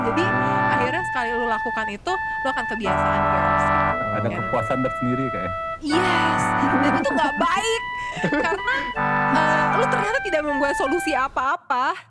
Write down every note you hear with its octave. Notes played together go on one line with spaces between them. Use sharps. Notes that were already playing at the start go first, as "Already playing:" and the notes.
Already playing: A2 G3 D4
A5
A5
E2 D3 G3 D4 E5
E5
A2 F#3 B3 D4 F#5
G5
A5
B5
A5
B5
D3 G3 B3 A5
G5
A5
G5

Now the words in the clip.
Jadi Hmm. akhirnya sekali lo lakukan itu, lo akan kebiasaan girls gitu. Ada Dan- kepuasan tersendiri kayak. Yes, dan itu nggak baik karena eh, lu ternyata tidak membuat solusi apa-apa